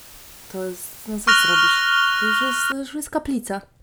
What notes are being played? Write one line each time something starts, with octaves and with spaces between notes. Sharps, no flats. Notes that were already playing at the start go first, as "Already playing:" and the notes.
C#6 F6 F#6 A#6 F7 G7